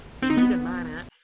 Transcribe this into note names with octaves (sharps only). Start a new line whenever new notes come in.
C4
D#4
B3